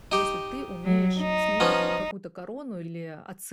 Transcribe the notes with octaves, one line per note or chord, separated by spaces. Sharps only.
D#4 G4
F#3
D#4
F3 B3 C#4